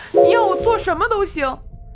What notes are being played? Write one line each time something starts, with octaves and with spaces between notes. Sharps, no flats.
F4 G#4 B4 C#5 F5